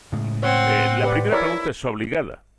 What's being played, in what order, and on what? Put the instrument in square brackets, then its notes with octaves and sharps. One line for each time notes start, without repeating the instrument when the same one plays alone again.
[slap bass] A2 C#3 G#3
[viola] C4 F#5 [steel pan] C#5
[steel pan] G4 B4 D5
[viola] E4 [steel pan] A#4 C#5 D5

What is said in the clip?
Eh, la primera pregunta es obligada.